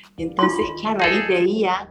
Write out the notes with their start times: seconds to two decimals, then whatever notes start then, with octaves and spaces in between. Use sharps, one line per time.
0.39 F4 C6
0.99 D#4 G#4 A4